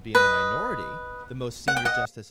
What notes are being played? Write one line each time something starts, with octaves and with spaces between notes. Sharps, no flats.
B4 D#5
F#5
G5
D#5 F#5